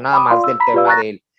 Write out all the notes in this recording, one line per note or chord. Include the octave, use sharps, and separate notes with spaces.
G5 B5 D6 D#6
F4 D5 F5 C6
E6
A#5 B5 B6
F4 G4 B4 D5 F5 E6
A#5 C#6 F#6 A6 A#6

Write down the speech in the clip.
nada más del tema del,